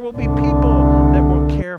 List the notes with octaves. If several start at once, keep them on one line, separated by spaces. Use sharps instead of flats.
C2 D3